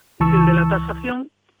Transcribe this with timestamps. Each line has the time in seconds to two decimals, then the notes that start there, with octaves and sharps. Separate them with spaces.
0.20 C#2 E3 A5 C#6 E6